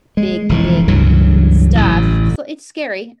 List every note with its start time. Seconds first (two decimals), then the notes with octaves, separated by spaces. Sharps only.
0.17 G#3
0.49 F1 A2 E3
0.88 C#2 G2 E3 F#3
1.75 A1 A2